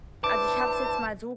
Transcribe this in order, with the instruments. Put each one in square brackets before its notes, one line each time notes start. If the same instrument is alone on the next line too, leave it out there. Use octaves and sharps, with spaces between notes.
[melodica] D4 E4 C5 [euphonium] B4 [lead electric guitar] A5 [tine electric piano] D6